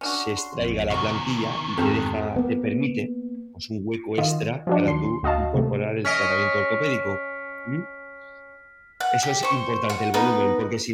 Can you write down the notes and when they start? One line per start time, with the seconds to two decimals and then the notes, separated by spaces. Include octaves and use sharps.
0.01 C#4 D4 F#4
0.37 C6
0.58 A1 F2
0.90 E2 C3 D#3 F#4 C#6
1.78 F2 G#2 G4 A4 A#4 F#6
2.36 A#3 B3
4.18 D#3 F4 D#5
4.67 F3 F#3 D4
4.86 D#2 C6
5.23 D2 F#4 D#5 F5 A5
5.55 C3 A3
6.05 C#4 D#5 F6 B6 D7
9.00 F#5
9.23 G4
9.43 C5 C#6
9.90 F#5
10.14 B3 D#4 B4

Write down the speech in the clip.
se extraiga la plantilla y te deja, te permite pues, un hueco extra para tú incorporar el tratamiento ortopédico. Eso es importante, el volumen, porque si